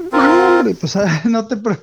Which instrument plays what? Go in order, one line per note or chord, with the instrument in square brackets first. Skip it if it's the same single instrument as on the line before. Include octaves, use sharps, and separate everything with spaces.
[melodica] C4 F4 A#4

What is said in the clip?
No, hombre, pues ah, no te.